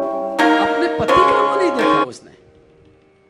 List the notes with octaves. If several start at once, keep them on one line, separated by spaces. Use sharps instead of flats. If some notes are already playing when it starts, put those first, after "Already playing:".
Already playing: G3 C#4 E4
A#3 D#4 A#4
C#3 G#3 C#4
D#3 G#3 C#4